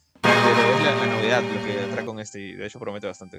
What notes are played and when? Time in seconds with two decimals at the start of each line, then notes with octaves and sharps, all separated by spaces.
0.24 A2 G3 G#4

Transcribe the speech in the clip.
Pero es la, la novedad lo que atrae con este y de hecho promete bastante,